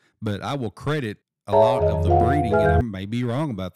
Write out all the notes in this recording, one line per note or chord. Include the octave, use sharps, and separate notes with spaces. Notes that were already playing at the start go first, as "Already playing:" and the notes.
G#4 C#5 E5 F#5 A5 A#5
F2 D#3 G#4 D#5
F4 B4 F5 F#5
G#4 B4 E5 G#5 F6
E2 D#3 G#4 F5 G6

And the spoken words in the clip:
But I will credit a lot of the breeding, and I may be wrong about